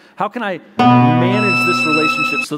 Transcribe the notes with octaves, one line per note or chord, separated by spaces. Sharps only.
B2 B3
E6